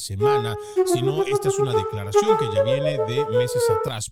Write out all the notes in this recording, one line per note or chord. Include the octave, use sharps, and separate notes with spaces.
G#4
F#4
F4
G4
G4
G#4
G4
G#4
A4
G#4
A4
C#5
C5
D#5
A4
A4
B4
B4
A#4
A4